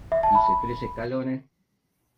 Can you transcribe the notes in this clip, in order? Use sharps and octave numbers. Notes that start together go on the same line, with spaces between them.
E5
A5
B5